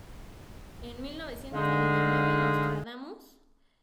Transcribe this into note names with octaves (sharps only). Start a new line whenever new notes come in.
D3 G#3 D#4 F5